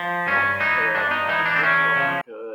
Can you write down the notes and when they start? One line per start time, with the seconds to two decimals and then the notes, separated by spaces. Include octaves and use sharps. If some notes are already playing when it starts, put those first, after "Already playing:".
Already playing: F3
0.27 G2 C#4
0.60 E3 D#4
0.95 G2 D4
1.11 D#4
1.28 E3 D#4
1.46 D4
1.56 C4
1.62 E2 C#4
1.96 C#3 F3